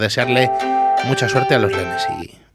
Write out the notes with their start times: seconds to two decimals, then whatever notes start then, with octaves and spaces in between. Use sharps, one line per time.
0.21 A3 C4 G4
0.59 A3 C4 G4
0.97 G4 D5 G5
1.35 G4 D5 G5
1.73 C4 A4 E5 G5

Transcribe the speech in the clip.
desearle mucha suerte a los leones. Y